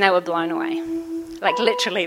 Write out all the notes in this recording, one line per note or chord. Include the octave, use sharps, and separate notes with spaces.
E4
B4 B5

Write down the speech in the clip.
they were blown away. Like literally,